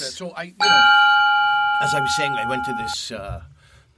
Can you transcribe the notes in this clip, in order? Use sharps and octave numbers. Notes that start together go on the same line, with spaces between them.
G#5 F6 G6 D7 F#7